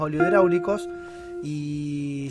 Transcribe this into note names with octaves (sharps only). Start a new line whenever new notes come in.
F4